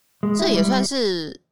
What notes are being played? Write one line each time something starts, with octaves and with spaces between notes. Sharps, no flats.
G#3
E4
G3